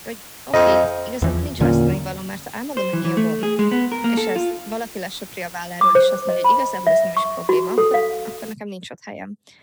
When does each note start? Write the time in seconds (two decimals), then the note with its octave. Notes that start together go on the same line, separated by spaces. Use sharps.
0.54 F2 D#5
1.22 E2 E3 F3
1.60 E2 A#2 D3 C#4
2.77 C5
2.93 E3
3.05 E3
3.17 A3
3.43 G#4
3.59 G#3
3.72 B3
3.92 A#4
4.04 A#3
4.17 A4
4.36 F4
5.81 D6
5.95 C5
6.29 D#5
6.44 B5
6.87 E5
7.17 C#6
7.49 F#4
7.78 A4
7.94 F5